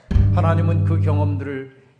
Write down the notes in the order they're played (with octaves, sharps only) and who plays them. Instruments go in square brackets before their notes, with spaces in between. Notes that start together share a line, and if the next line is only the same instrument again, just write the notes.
[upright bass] G2 D#3